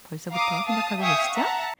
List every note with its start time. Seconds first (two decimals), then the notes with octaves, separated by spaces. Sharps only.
0.31 F5 A#5 D6 D#6
0.65 F5 A5 D#6
1.00 E5 F5 G5 G#5 C#6 D#6
1.32 E5 F#5 A5 A#5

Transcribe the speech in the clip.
벌써부터 생각하고 계시죠?